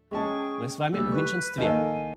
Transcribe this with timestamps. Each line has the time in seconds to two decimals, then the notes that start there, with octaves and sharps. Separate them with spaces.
0.11 G#3 C#4 G#4 G5 A5 C#6
0.93 D2 G3 E6
1.12 B4 C#6
1.58 D#3 A#3 A4 G#5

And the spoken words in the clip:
Мы с вами в меньшинстве.